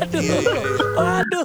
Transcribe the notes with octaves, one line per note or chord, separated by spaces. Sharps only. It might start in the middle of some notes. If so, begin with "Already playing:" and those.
Already playing: F3
G#2
G#4
G#2 D#4 F#4
G#2
G#2 G#4 B4
G#2 G#4 B4
F3 F#4 A#4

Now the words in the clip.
Iya iya iya. Waduh.